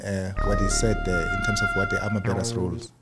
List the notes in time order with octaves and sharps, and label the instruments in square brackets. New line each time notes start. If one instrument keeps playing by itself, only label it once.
[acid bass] D1 [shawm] D#5
[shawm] F5
[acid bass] A#2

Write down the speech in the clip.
uh, what he said in terms of what the armor bearers' roles